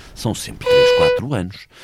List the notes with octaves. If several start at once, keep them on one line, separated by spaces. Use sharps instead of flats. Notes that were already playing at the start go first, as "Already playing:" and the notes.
B4